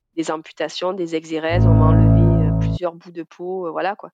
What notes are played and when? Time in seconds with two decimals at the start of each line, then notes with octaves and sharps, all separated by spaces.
1.51 A1